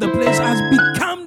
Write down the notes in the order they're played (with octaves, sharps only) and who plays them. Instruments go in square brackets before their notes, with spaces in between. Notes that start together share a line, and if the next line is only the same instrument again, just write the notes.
[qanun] E4 C5
[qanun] D3 [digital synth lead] E5 [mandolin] A#5
[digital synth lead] G#6
[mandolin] F#6